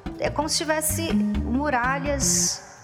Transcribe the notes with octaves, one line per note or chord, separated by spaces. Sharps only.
E4
A#1
E2
G2
G#3
D2
E3
C2
F3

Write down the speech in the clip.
É como se tivesse muralhas